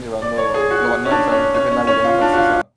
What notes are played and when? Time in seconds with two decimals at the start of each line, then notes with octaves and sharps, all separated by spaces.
0.22 D5
0.38 C#5
0.54 G#4
0.71 F#4
1.05 C#4
1.11 D4
1.32 C#4
1.54 C#4
1.72 C#4
1.87 C#4
2.04 F4
2.21 D4
2.33 F#4
2.38 F4